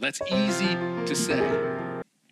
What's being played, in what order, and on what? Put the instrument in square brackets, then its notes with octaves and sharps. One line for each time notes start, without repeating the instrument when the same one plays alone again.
[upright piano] C#5
[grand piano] C3 [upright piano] C5
[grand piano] F4
F3
F4
A#3
A#3
[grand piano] C3 [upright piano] A#4
[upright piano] G#4
[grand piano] C3
[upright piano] A#4
[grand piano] C3
F3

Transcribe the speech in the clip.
That's easy to say,